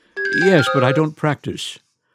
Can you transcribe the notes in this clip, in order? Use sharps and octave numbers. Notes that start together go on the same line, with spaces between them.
G4 G#6
G6
G#6
G5 G6
F6
C5 D#6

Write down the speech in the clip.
Yes, but I don't practice.